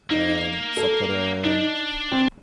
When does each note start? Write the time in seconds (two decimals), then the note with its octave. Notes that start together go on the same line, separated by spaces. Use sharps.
0.10 A#3 D#4
0.77 A4
1.44 D4 D#4
2.12 C4